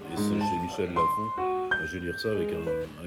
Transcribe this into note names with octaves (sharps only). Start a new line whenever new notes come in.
G#2
A5
C6
F#4
G6
G#3
B4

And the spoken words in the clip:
et c'est chez Michel Lafon. je vais lire ça avec un,